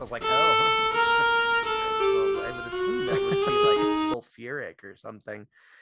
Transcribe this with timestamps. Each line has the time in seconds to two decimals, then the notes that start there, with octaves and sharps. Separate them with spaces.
0.22 A4
0.94 A#4
1.65 A4
2.00 G4
2.36 F4
2.72 F#4
3.07 G4
3.42 G#4
3.79 D#4